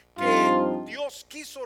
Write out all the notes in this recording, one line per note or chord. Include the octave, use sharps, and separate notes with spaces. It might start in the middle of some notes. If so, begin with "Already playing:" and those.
G2 F3 C4 D#4 F4